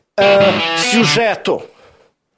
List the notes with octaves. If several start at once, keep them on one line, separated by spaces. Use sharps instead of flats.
A#3 F#4
G#2 F#3
E3
B4 F#5
D3